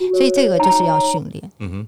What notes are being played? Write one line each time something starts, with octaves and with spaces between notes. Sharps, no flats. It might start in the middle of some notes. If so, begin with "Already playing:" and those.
Already playing: F#4
C#5
C#5
D#4 A#5
C#5